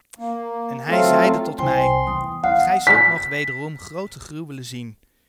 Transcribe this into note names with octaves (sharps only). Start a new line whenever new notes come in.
A#3
F#3 A3 C4 F4 A4 F5
C2 C5 G5 G#5 C6
E2 D#6
E2 F5 F#5
B6